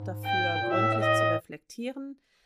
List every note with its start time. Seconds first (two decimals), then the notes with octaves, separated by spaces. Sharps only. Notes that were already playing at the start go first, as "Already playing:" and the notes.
Already playing: G#2
0.26 G5
0.60 A#2
0.71 A2 E5
1.02 D#5